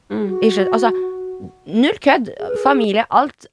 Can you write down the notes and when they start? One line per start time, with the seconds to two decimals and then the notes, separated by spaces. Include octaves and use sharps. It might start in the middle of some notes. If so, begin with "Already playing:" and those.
0.19 G#4
0.28 F#4
2.39 G#4
2.48 B4
2.56 G#4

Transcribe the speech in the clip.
Mm. Altså, null kødd. Familie, alt.